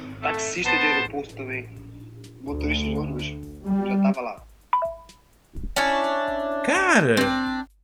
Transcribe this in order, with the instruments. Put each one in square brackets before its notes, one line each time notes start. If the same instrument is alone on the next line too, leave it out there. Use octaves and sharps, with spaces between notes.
[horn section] A3
B3 C5 A5
[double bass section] D2
G3
[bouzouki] C#4 D4 E4 C#5
C4 D4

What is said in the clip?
taxista de aeroporto também, motorista de ônibus, eu já tava lá. Cara,